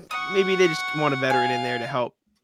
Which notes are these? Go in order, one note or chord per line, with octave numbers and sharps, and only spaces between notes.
F#5 C#6 D#6
F5 G#5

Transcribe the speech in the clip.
maybe they just want a veteran in there to help